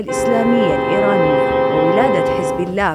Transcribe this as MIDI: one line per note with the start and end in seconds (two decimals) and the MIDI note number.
0.09 2.76 46
0.09 2.76 49
0.09 2.76 52
0.09 2.76 60
0.09 2.76 67
0.09 2.76 72